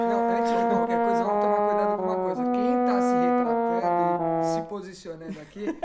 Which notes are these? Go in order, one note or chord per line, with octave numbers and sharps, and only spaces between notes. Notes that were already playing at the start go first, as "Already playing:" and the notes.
Already playing: A#3
A#3
G#3
F#3
B3
A#3
F3
E3